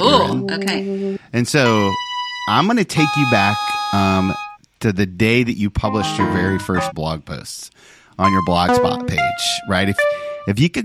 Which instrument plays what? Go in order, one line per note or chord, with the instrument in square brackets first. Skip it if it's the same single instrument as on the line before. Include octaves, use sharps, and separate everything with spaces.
[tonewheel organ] G3
[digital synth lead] B5
[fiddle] G#5 D#6
[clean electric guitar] C4
[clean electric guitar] D#3 G#3 [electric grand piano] G5
[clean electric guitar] G2 D#4 B5 [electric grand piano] D#3 A3 F4
[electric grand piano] F#6
[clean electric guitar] C#2 E3 G5 [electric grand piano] C#5 D#6 A6
[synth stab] C6
B3
F5
D5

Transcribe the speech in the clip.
Ooh, you're in. Okay. And so I'm going to take you back um, to the day that you published your very first blog posts on your blogspot page, right? If if you could